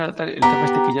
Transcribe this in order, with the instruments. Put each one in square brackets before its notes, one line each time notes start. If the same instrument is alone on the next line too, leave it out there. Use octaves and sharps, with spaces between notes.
[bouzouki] B3 G4 [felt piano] A#5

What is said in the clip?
a tratar el tema este que ya